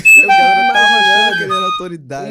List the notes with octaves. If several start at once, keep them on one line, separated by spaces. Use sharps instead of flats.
E7
G5
G#5
G6
D#6